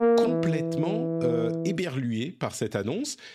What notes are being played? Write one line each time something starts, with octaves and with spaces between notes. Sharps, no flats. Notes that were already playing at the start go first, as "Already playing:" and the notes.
Already playing: A#3
E3